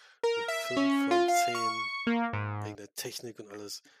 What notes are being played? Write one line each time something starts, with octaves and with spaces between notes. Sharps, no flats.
A#4
E5
C#4
F4
F5
C#6
A#3
G#2